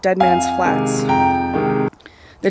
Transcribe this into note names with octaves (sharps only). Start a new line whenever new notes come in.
F2 F5 G#5
C3 D#3 G#3
F2 G5 A#5
C3 D#3 G#3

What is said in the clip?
Dead Man's Flats. The